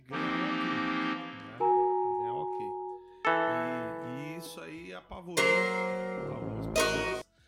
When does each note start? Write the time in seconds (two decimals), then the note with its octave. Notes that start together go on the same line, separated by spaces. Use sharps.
0.12 E3 F3 A#3 C4 D#4 G4
1.60 F#4 A#4 G#5 A#5
3.25 E3 A4
5.37 F#3 A#3 C5
6.17 D1
6.42 A1
6.76 F#4 A#4 D#5